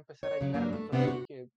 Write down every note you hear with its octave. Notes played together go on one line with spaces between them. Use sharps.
C#5
C#3 F#3
G2 F#3 A#3 D4
A3
G2 C3 B3 C4 D4 F#5
F#4